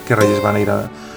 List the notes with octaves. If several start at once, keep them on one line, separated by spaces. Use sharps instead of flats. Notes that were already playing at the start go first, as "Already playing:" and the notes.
C5